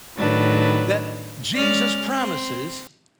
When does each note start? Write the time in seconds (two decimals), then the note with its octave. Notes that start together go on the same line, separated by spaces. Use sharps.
0.17 A2 D#3 F#3 D4 B4
1.55 G#3 C#4 D5 F6
2.16 C4